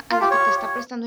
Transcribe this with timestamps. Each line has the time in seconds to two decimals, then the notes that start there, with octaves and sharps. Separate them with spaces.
0.11 F4
0.21 G4
0.31 C#5